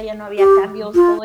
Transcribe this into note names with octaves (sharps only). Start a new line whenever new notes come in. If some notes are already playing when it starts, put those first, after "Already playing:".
G4
F4